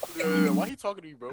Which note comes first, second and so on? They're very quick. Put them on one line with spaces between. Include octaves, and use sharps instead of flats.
F#3 D4 C4 G#3